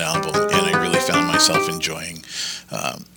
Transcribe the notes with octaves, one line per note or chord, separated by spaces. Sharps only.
G3
G#3
G3
B3
C4
D4
D#4
G4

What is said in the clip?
album, and I really found myself enjoying um,